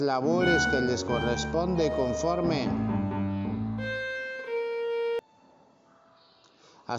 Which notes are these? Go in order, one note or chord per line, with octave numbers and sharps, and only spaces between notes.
A#2
C3
D2 D3 F#5
D#2 D#3
F#2 F#3
D2 D3 G5
D#5
C2 C3
A1 A2
G2
G2
A1 A2
C5
A#4